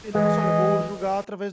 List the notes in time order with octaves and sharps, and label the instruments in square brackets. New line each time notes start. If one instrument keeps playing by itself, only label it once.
[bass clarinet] E3 [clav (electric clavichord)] G#3 [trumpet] D#5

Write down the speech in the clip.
ele falou assim, olha, vou jogar através